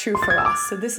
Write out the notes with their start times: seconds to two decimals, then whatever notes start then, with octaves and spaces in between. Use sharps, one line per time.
0.15 C6
0.22 A6
0.30 G#6
0.38 E6
0.46 D6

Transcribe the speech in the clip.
true for us. So, this